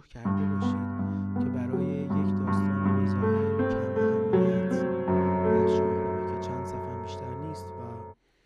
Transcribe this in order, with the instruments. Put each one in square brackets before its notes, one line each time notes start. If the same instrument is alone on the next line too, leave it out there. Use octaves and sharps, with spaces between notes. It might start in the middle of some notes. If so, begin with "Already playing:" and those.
[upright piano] G2
B3
G2
B3
F#3
G2
G2
G2
A3
C4
A3
F#3
C4
F#2
A3